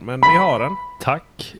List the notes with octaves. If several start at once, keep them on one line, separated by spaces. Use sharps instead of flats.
B5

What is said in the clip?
Men ni har den. Tack.